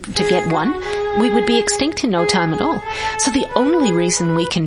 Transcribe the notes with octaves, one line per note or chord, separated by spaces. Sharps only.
G#4
F#4
G#4
G#4
G#4
A4
B4
G#4
B4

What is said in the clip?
to get one, we would be extinct in no time at all. So the only reason we can